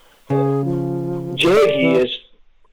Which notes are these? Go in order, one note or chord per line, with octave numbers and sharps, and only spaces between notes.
C#3 G#4
F3
D5
E3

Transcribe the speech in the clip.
uh, Jeggie is